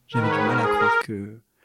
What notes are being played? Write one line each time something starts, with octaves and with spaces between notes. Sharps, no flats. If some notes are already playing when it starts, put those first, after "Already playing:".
G#2 D#3 A#4
B4
C#5
B4
A#4
G#4
A#4